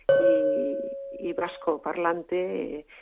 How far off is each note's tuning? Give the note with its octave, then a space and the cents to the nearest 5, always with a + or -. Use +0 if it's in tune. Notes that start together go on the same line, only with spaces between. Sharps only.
C#5 -10